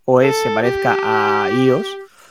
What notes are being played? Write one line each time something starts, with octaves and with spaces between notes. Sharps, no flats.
A4
G4